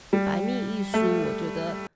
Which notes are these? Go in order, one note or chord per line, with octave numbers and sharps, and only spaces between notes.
G3
A3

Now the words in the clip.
白密一疏，我觉得